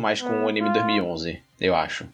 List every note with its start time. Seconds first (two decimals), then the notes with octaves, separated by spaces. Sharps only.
0.21 B3
0.60 F4